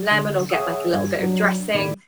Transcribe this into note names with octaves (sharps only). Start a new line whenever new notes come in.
D3
G#4 C#5 E5 F#5 D#6 E6
G2 G#6
F#3 D4
A2 D#3 E4 D5 B5 G#6